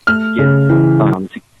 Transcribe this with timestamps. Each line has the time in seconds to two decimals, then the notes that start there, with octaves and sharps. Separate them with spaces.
0.07 A3 F6
0.39 C#3
0.69 E3